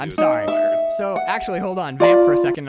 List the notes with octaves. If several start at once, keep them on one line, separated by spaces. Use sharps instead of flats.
D#4
E5
F#5
F4 D5 B5